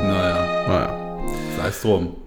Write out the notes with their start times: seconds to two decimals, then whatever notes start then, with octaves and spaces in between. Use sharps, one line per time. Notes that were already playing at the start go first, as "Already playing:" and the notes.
Already playing: F3 C4 G#4 D#5
1.19 D#3 A#3 F4 C5